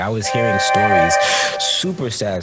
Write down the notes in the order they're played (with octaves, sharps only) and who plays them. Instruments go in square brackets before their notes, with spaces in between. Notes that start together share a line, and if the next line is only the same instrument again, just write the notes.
[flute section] C5 D5 D#5 G5